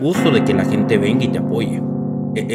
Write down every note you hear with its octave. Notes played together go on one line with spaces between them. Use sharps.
G2 A#2 D3 C4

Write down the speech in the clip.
gusto de que la gente venga y te apoye. E,